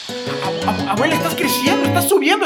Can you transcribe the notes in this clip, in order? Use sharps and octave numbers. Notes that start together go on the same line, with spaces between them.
B3
C#3
E3
F#2
C#3
C#3 D#5
E3 B4
C#5
B3
B4
B3
C#4
G#2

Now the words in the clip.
Abu- abu- abuela, estás creciendo, estás subiendo.